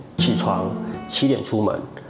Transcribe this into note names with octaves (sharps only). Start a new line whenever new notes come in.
F3 A3 A#3 F4 F#4
F#4